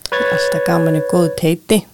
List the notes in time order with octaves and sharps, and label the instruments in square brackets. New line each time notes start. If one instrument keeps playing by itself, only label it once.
[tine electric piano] B4 C#5 G#6 A6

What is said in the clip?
Alltaf gaman í góðu teiti.